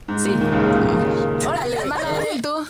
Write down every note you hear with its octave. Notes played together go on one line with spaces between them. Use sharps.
G#2
A#2
D#2 D#3
C#2 C#3
D#2 D#3
C#2 C#3
A#2
D#2 D#3
C#2 C#3
A#2
A#2
C#3
D#3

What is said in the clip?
Sí. Ah. Órale, Manuel, tú.